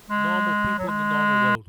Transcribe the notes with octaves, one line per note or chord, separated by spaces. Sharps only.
G#3
F#3
G#3